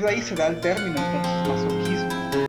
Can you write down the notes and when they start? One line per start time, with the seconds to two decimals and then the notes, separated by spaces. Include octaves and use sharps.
0.07 A#2
0.36 D5
0.62 F4
0.77 F#5
0.97 F3
1.24 C4
1.45 G#2
1.69 C5
1.85 G5
2.10 E4
2.32 C#3